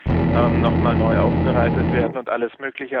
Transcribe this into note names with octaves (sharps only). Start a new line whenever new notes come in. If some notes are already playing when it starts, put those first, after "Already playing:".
F1 E2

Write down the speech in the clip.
ähm, nochmal neu aufbereitet werden und alles Mögliche.